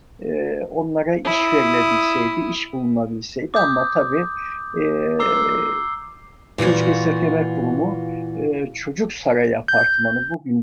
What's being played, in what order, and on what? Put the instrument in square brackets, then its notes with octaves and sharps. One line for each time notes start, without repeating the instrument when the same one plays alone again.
[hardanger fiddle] E4 D#6
[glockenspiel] D6 D#6 G6
A#5 D6 E6 C7 G7
[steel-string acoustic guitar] A#2 E3 F4 F#4
[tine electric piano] G6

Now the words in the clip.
e, onlara iş verilebilseydi, iş bulunabilseydi ama tabii e, çocuk esirgeme kurumu e, Çocuk Sarayı Apartmanı bugün